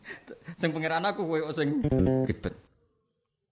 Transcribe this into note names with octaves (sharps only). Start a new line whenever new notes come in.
D3
C3
F#2
C3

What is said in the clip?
sing pangeran aku kowe sing ribet.